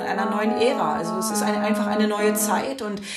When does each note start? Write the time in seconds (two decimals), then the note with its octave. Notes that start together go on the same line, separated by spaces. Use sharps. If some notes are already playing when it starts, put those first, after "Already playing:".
Already playing: G#4 B4 D#5 F#5 A5
0.15 A3
0.44 B3 G#4 D#5 G#5
0.73 A3
1.02 A3
1.31 G#3 G#4 D#5 G#5
2.17 G#3 B3 E4 A4 E5 G#5
2.39 G#3